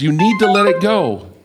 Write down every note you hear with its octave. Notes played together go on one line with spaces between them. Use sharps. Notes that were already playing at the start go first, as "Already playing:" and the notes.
A5
C6
F#5
D#6
C5